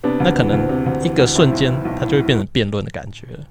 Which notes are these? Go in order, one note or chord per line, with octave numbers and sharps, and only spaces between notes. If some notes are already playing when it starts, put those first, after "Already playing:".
C3 B3 D4
D2
E3
D2
C3
D2
E3
D2
A2 C4 E4
B1
E3
B1
A2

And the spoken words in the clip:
那可能一个瞬间他就会变成辩论的感觉了。